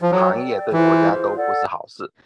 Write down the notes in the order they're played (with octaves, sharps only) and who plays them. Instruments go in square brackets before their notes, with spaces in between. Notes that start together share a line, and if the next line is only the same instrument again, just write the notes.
[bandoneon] F3
[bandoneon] F#3 [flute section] A4 D5 G5
[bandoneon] E3 [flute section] F4 G#4 C5
[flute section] A4 D5 F#5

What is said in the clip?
行业、对国家都不是好事。